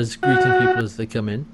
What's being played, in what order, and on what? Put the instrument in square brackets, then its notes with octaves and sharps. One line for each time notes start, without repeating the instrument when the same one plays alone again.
[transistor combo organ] F#4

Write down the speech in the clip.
is greeting people as they come in.